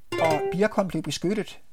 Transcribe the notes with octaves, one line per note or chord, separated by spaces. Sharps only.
F4
D5
F5
G4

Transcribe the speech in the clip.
og Birkholm blev beskyttet.